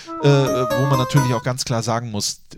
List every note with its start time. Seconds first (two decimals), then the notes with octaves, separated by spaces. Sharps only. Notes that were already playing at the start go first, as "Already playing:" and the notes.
0.08 E4
0.20 D#4
0.33 D4
0.47 C#4 D#5
0.70 D4 C#5
0.82 D4
0.93 D#4 C5
1.16 D#4 B4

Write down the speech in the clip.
äh, wo man natürlich auch ganz klar sagen muss,